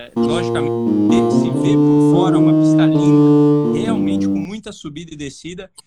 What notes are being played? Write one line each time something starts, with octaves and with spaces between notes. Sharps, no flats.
A#2
G#2
A#2
C3
D3
F3
D#3
D3
A#2
G2
G2